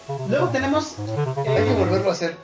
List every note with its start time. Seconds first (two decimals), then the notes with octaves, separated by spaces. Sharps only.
0.09 C#3
0.18 C3
0.28 B2
0.38 C3
0.48 A#2
0.60 F#2
0.74 G2
0.98 G#2
1.07 A2
1.16 D3
1.26 C3
1.36 C#3
1.46 C3
1.56 G2
1.66 G#2
1.76 F#2
1.86 G#2
1.95 A2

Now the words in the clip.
luego tenemos. eh, hay que volverlo a hacer.